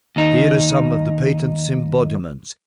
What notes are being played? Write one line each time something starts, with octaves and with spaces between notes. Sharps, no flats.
D#2 D#4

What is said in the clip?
Here are some of the patent's embodiments.